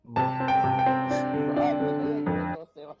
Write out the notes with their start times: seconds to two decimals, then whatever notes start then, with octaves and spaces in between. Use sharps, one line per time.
0.16 C3 A5
0.40 C4
0.48 G5
0.64 C3
0.79 G5
0.86 C4
1.10 D4
1.33 D3
1.56 D4
1.80 D3
2.03 D3
2.26 F2